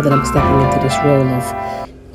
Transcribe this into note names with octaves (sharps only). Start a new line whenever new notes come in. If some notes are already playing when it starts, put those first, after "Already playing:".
Already playing: B2 A3 D6 F6
C6 E6
A2 G3 C4 F4 B5 D6
D5 F5
F5
E5 G5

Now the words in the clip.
that I'm stepping into this role of